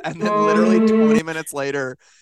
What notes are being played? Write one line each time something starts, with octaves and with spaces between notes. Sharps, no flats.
G#3
A3